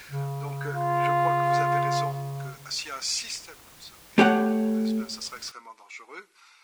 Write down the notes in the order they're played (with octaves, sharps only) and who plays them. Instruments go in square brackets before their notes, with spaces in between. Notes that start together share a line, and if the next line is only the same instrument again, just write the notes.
[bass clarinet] C#3
[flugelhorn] F4
[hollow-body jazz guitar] A3 G4 C#5 F#5